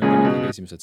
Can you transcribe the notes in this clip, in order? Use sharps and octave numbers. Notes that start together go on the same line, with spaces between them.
A#2 C#3 G#3 C#4 G#4
B2